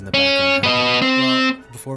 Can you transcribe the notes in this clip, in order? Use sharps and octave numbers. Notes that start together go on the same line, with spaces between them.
C#4
B3 D#5
C4